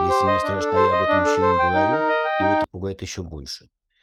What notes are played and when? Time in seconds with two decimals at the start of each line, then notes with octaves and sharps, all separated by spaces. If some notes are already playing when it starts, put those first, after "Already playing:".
Already playing: G4
0.10 C5
0.27 D#5
0.43 D4
0.59 A4
0.76 C5
0.92 D#5
1.08 D4
1.25 A4
1.42 C5
1.59 G5
1.75 D#4
1.92 A#4
2.08 D#5
2.25 G5
2.41 D#4